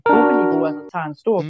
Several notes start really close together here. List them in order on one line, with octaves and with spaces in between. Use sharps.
A#4 D4 F#4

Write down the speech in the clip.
gruppeniveau, altså tager en stor mm.